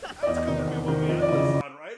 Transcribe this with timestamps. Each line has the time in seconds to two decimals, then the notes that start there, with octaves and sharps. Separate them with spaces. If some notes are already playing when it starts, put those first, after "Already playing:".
0.23 D5
0.27 E2 D#5
0.47 C3 D#3
0.68 E2
0.88 C3 D#3
1.08 F2 D#5
1.22 D5
1.28 C#3 E3 D#5
1.45 D#5